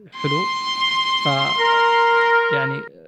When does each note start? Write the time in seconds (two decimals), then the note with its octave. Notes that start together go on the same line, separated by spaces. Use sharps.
0.17 C6
1.59 A#4